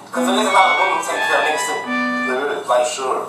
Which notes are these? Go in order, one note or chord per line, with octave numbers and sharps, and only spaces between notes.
B3
F#5 C#6
G4
G#5 A5
B5
B3 D5